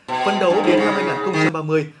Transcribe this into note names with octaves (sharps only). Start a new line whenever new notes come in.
B2
G2
G#2
C#3
D#3